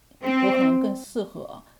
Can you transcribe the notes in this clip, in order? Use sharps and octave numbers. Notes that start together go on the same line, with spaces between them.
C4